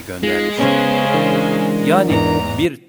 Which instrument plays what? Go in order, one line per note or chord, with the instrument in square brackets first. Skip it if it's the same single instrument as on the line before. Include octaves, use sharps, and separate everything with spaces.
[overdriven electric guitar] G#3 [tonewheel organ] D#4 F4 G#4
[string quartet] C#3 C#4 C5 [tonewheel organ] B3
[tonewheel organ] E3 D4 A#4
[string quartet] E2 G#2 A#5